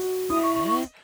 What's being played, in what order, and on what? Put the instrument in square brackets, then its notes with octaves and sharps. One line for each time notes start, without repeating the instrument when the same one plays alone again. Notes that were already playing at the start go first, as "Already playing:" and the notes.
Already playing: [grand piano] F#4
[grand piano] E4 [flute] D#6
[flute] C#6
C#6
C#6